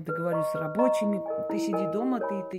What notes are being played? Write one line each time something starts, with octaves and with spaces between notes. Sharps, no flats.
B4
D#5 A#5 C#6
B4
D#5 A#5 C#6
E4
A#4 D#5 G#5
E4
A#4 D#5 G#5
G4
A#4 C#5 G#5 B5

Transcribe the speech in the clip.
договорюсь с рабочими, ты сиди дома, ты, ты